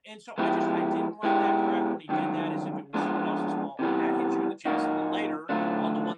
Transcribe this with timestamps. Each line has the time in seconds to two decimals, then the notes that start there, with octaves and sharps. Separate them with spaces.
0.38 F3 G#3 B3 E4 G4
1.23 B2 G#3 B3 E4 G4
2.09 G2 D#3 F#3
2.94 F3 G#3 B3 D4
3.79 C3 E3 G3 B3
4.65 A#2 F#3 A#3 D#4 F#4
5.49 D3 F#3 A3 D4 F4